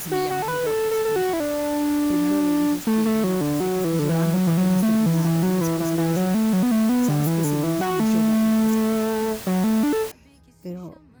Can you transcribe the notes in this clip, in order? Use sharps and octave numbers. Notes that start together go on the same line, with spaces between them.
F#4
F#4
A4
B4
A4
A4
A4
F#4
E4
D4
A3
A3
F#3
D3
F#3
E3
D3
E3
F#3
E3
F#3
A3
E3
E3
F#3
E3
E3
E3
F#3
A3
F#3
B3
A3
B3
D3
E3
D3
E3
F#4
A3
F#3
A3
D4
A4